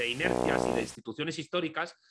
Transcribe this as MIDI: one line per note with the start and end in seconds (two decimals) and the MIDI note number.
0.23 0.81 35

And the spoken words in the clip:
inercias y de instituciones históricas,